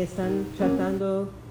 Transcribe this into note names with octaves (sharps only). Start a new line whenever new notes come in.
D#3
F#3 A#3 C#4